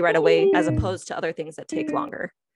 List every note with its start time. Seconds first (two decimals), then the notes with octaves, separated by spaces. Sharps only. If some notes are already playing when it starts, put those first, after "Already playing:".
0.09 A4
0.23 G#4
0.38 G4
0.53 D#4
1.72 D#4
1.88 D4